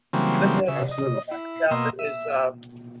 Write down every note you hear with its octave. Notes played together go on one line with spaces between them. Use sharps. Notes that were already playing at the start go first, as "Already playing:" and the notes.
C#3 E3 F#3 G3 A#3 C4
C#3 E5
D#5
E4
B2 A#3 D#5 C6 E6
E5